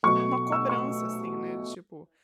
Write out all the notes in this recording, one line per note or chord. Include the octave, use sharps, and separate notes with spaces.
B2 F#3 A3 C#6
E6
C#6